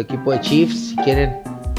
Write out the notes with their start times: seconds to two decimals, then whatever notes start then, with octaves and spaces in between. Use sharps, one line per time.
0.10 C3
0.32 G3 D#4 D#5 F5
0.46 A#3
0.98 G4 D5 F#5 G5
1.46 B2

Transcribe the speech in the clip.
equipo de Chiefs si quieren